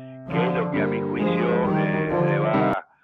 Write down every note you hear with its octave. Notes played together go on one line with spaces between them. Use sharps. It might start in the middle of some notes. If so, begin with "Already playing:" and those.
Already playing: C3
D3 F3
G2 D3 G3 A#3
F3 G#3
D#3 G3
D3 F3
C3 D#3 G3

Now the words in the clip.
que es lo que a mi juicio eh, le va a